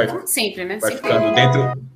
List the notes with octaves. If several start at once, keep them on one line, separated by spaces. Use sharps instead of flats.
E4 G#4 C6 D#7
B4 F#5 B5 D#6
D#5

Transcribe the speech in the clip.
aí vai, sempre, né? Vai sempre ficando dentro